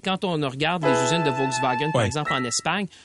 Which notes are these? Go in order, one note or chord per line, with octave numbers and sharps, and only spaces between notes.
E4 G#4 B4 A5
E6 A#6 B6